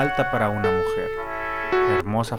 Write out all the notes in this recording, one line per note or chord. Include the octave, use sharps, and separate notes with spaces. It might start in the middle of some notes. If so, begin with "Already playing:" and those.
Already playing: F#4 C#5 F#5
A4
C#4 E4 A4 E5
F#4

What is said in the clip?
alta para una mujer, hermosa